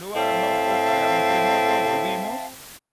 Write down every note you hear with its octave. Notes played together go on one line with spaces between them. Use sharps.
A2 C4 E5 F5 A5